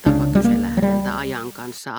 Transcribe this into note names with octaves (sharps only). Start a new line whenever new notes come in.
C#2 C#3 D4
G3
A#3
F#3
G3